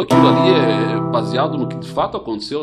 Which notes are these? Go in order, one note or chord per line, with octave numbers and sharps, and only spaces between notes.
C3 E3